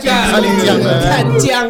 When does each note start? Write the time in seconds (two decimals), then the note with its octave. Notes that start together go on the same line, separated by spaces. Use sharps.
0.05 G3
0.24 A3
0.43 G3
0.63 B2
0.81 C3
1.00 D3
1.19 C3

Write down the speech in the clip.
kali. Kancang. kanciang,